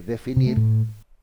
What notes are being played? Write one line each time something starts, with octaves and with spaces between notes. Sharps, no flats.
C3
A3
A2